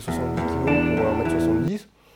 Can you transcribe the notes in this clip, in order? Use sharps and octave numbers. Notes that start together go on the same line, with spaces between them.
E2
E2
D4
E2
E3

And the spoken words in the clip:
70 kg pour euh, 1m70,